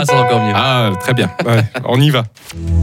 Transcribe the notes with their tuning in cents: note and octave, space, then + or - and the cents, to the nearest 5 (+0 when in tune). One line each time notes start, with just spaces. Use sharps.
B4 +10 F#5 -15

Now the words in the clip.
ça sera encore mieux. Ah, très bien. Ouais, on y va.